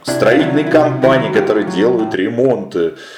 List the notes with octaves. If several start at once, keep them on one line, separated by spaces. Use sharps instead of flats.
C3 D4 E4
F4
D#3 F#3 D4 E4
E4
C3 D#4 F4
D#3 F#3 E4 F#4
A2 F4 G4
F#3
A2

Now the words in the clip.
строительные компании, которые делают ремонты,